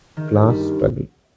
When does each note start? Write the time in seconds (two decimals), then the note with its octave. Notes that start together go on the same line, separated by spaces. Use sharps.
0.17 D#3
0.33 G2
0.49 G3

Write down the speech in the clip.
class struggle